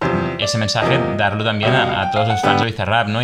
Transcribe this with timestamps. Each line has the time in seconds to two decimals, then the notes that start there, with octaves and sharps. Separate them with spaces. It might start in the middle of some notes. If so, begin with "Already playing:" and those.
0.01 E2 C3 F3 C5
0.42 D5
0.82 E2 C3 F3 A#3 D#5
1.63 C#2 B2 G3 E5
1.76 F5
1.89 F5
2.03 G5
2.16 F5
2.30 F#5
2.43 D3 G3 B3 G5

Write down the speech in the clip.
ese mensaje darlo también a, todos los fans de Bizarrap, ¿no?